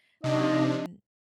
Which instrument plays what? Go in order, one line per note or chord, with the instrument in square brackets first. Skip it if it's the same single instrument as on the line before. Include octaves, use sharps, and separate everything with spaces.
[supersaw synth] C3 D4 [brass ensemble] D#4 D#5